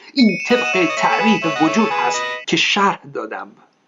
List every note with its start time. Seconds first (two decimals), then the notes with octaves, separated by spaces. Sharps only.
0.19 C#7
0.29 D#7
0.40 E7
0.50 D#5 F#5 F#7
0.58 D#7
0.65 E7
0.73 C#5 E5
0.81 C#7
0.89 D#5
0.97 C#5 E5 B6
1.08 A4 C#5 C#7
1.20 G#4 B4
1.28 E7
1.43 C#5 E5 F#7
1.56 D#5 F#5
1.67 C#5 E5
1.78 A4 C#5
1.90 G#4 B4
2.13 B4 D#5